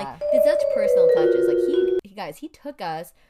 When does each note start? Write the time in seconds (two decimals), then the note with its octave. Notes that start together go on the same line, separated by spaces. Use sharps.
0.21 D5
0.29 D#5
0.38 D5
0.59 C#5
0.72 C5
0.84 B4
0.97 B4
1.09 A#4
1.17 F4
1.22 F#4
1.74 F#4